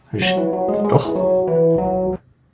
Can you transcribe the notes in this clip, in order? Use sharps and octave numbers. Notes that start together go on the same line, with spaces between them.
F#3
E3
F#3
G#3
G#3
E3
F#3
E3
F#3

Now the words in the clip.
Ich, doch.